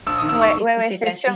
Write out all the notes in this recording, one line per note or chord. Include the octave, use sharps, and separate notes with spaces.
A#1 E6
D#3 D#6
E6
C#6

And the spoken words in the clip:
Ouais, ouais, ouais, c'est sûr.